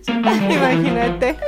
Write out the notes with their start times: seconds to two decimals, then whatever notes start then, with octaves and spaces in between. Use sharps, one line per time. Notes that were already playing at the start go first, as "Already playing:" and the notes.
0.09 A#3
0.24 A3
0.40 G3
0.56 F3
0.71 E3
0.86 F3
1.03 F3